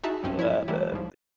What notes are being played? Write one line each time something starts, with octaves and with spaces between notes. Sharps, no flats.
D#4 E4 F#4 G#4 E5 A5
B1 G2 C4 C#4
F3 E4 C#5 E5 G#6
E3 F#3 G3 A3 E4 G4
C2 G#2 F3